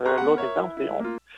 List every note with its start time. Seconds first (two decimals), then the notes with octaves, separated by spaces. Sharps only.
0.05 G4 G#4 A#5 C6 C#6 F#6
0.18 B3 F#5
0.36 A#4 C#5 E5
0.57 E4
0.77 E4
1.00 A#3 F4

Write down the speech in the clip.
Euh, l'autre exemple, c'est on,